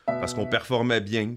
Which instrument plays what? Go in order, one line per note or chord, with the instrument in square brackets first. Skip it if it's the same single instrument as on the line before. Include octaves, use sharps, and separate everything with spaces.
[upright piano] B2 E5